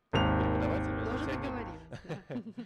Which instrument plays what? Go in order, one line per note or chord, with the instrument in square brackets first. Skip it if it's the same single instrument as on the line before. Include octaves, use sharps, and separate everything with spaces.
[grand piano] G#1 D#2 F7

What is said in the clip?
преподавателями, но договорилась, да.